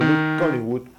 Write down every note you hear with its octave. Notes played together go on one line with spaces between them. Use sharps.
D#3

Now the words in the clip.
Luke Collingwood